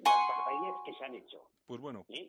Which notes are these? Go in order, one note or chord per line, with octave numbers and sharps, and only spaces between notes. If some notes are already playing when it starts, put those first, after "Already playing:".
F#5 G#5 C6 C#6